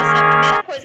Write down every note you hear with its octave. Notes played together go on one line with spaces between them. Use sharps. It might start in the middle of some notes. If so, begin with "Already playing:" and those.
Already playing: D#3 A#3 C#4 G#4